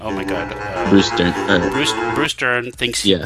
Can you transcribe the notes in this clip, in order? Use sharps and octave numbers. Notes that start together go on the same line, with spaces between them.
G2
G2
G#2
G#2
A#2
A2
G#2
A#2
G#2
G2
F#2
G2
A2
A2
A#2
A2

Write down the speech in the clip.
Oh my God, uh, Bruce Dern. Or, Bruce Bruce Dern thinks Yeah.